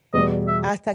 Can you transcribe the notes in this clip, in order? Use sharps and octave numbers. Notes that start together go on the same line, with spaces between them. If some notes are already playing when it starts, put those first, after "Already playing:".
E2 B2 G3 D#5
E5